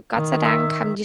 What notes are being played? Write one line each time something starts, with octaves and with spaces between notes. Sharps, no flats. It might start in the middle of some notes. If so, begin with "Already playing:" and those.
D#3
E5